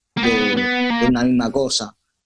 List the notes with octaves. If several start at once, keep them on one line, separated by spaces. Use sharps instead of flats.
A#3
B3
B3
A#3